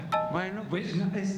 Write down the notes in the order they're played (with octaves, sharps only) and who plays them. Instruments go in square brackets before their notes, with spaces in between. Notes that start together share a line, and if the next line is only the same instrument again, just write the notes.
[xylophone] D#5 G#5 A5 E6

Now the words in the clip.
Bueno, pues